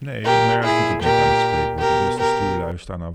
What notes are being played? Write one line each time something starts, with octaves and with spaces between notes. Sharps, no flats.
A#2 G4 A#4
E4 G#4
A#2 G4 A#4
B2 G4 A#4
G4 A#4